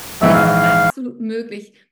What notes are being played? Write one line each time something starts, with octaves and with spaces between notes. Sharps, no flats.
A#1 G#2 E3 E5
F5
F5